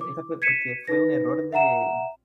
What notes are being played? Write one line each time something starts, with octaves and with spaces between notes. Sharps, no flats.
D6
G#6 B6 C#7 D#7 E7
D#4 B4 A#6
E5 F#5 A#5 E7